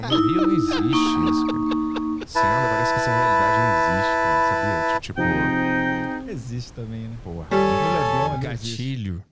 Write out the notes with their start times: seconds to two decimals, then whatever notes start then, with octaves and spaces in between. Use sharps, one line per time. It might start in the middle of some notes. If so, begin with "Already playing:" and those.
0.10 D#4 E4
0.93 A#3 D#4 C#6
2.35 E4 B4 A5
5.18 C3 F3 C4 D#4 G#4 G5
7.51 G3 A4 C#5 G#5 A5